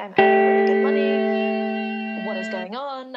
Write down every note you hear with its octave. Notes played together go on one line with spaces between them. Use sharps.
A3 G4